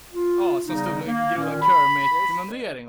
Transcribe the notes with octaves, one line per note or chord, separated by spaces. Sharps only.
F4
C#3 G3 B3 D#4
A#3
A#2 D#3 C#4
B5